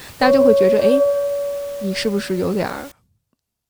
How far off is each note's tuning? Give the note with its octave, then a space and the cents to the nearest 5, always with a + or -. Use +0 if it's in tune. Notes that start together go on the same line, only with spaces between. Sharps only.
C#5 +5
C#5 +40